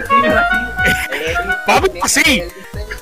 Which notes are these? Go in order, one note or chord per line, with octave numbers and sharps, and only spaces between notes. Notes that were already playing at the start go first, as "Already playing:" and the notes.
C#5
D#5
F5
F#5
F#5
F5
F#5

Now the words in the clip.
Así, así. Papi, sí.